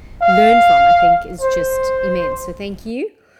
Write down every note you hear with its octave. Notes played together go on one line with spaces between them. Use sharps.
F5
C5